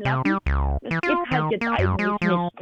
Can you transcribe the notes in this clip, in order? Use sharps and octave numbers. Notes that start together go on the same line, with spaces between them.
C3
G3
C#2
E3
F4
D#3
A#3
F#2
G#3
F3